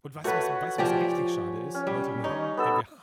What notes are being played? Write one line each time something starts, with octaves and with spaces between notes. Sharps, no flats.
A3 F#4 B4 C#5 F#5
F3 G4 D5 G#5
C#4
G3
D#4 C#5
B3 A4 E6